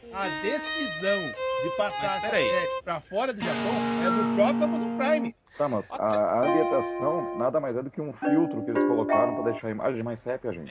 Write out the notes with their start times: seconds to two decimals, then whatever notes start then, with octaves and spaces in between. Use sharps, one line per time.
0.22 D#4
0.63 D#5
1.02 D#5
1.36 C5
1.90 G#4
2.37 C5
3.42 A#3 G#4
6.43 F4 D#5 G5
8.22 C#4 D4 B4 D5
8.75 D4 F4 G4 C5 D5 B5
9.09 D#5 E5 F#5 G5 A#5 C#6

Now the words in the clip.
A decisão de passar essa série pra fora do Japão é do próprio Amazon Prime. Tá, mas a, a ambientação nada mais é do que um filtro que eles colocaram pra deixar a imagem mais sépia, gente.